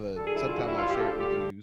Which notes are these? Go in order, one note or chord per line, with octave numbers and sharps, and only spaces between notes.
F#2 D3 G3 A4
G#4
E4
F4
F#4
E4
F4
G4
D2 D3 F3 A4
G4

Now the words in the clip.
a sometime I'll share it with you,